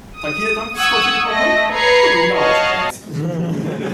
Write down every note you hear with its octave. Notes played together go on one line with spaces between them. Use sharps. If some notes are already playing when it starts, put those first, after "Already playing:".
D#6
F#5 C#6 D#6 E6 F#6 G#6
A3 D#5 A#6
B4 A#5 B5 G#6 C7 C#7
F#4 C#5 D#5 F5 A5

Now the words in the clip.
Tak ile tam 100 ci wypadło? No dobra, udało ci się, nie?